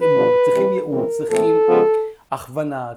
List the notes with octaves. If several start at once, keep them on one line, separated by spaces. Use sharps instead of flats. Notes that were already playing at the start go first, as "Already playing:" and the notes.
Already playing: B4
G2 D3 F3
C3 E3 G3
C#3 E3 G#3 C4 A#4
A#2 F3 A3 C4 A4
C#3 F3 G#3 B3